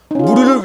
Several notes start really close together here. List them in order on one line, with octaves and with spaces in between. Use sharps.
D#4 C#4 F4 G#4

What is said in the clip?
무리를